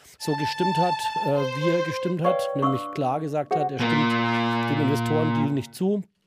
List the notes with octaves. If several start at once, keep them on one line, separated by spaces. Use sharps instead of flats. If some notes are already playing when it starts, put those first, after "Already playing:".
A5
C5
B4 C#5 D5 F5 G5 C#6
D4 F5 C#6 D6 E6
F#4 G#4 C5 F#5
A#2 A#3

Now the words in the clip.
so gestimmt hat, äh, wie er gestimmt hat. Nämlich klar gesagt hat, er stimmt dem Investorendeal nicht zu.